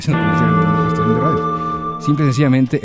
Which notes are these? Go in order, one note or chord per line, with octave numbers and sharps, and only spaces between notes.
D#2 E3 D4 A4 D6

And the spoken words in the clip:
haciendo comercial en ninguna otra estación de radio. Simple y sencillamente